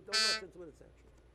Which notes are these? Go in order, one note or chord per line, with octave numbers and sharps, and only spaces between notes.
A3